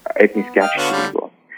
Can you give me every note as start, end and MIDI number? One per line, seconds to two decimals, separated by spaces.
0.33 0.54 59
0.60 0.75 75
0.60 0.75 77
0.60 0.75 79
0.60 0.71 89
0.77 0.90 50
0.77 0.90 59
0.77 0.90 66
0.77 1.03 73
0.77 1.03 77
0.91 1.07 50
0.91 1.07 55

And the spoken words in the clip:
etniski atšķirīgo.